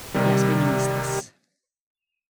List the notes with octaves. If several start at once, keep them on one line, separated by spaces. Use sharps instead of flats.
C3 D#3 G3